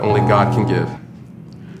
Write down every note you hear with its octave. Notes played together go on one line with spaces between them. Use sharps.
E1 G#5